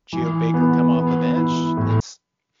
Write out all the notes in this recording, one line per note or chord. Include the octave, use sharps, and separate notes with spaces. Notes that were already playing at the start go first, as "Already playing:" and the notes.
E3
B3
B3
E4
A2